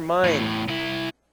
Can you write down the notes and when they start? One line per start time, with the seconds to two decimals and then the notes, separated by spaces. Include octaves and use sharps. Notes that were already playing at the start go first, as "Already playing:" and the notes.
0.24 E2 A2
0.68 C2 E4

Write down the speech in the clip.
mind,